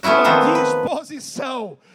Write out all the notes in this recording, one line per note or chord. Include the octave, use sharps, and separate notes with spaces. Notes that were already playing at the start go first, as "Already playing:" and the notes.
A3 B3 C#4 E4 F#4
D#3 F3 B3 C4
B4